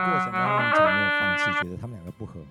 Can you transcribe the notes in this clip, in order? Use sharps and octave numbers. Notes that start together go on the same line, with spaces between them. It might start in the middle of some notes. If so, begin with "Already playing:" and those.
Already playing: F#3
F#3
G#3
D4
D#4
D4